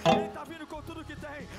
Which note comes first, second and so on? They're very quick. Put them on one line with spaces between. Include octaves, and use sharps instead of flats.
E3 G4 G#3